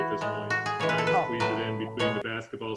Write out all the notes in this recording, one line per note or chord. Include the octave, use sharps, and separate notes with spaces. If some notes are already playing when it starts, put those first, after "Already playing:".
Already playing: E3 E4 F#4
A2 G#3
F#4
G#4
C#3 E3 G#3 C#5
B4
A4
B4
A2 F#3 A3 B4
B2 G#3 C#5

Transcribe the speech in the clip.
at this point. Trying to oh. squeeze it in between the basketball